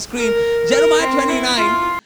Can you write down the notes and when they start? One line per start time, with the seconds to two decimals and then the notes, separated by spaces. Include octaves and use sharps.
0.16 A#4
0.72 A#4
1.02 C4
1.29 E4
1.58 F4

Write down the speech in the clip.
screen. Jeremiah 29,